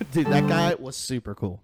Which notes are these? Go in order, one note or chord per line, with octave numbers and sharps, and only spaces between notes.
D3 G3 D4 A4 A5
C5 C6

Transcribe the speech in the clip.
Dude, that guy was super cool.